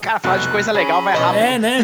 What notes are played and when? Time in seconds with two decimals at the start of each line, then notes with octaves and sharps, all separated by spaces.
0.24 F1 B2 F#6
0.75 F#3 C#4 G#4 B5
1.14 B2 C#4 E4 D#5